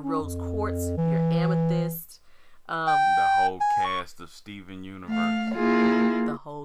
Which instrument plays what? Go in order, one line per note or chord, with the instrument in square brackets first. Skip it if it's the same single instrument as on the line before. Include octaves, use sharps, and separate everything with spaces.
[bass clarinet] C#4
F2
E3
[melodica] G5
G#5
C#6
[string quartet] A3 F5
A#3 E4 F4 G#4